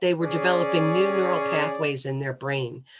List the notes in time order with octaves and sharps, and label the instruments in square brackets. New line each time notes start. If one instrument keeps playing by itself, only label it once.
[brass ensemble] C#4 G#4 [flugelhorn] D5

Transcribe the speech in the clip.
they were developing new neural pathways in their brain.